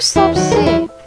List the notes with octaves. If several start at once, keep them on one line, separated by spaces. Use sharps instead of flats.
E2 E4
D#3 F#3 F#4
A#4
E2 G#4
E4